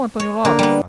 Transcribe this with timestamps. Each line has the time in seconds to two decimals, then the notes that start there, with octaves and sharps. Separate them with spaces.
0.20 C#5
0.45 D3 A#3
0.59 G3 B3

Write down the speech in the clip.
Antônio Lopes? A